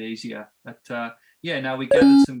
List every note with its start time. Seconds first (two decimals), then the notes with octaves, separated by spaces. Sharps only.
1.91 C#5
1.96 B4
2.02 C#4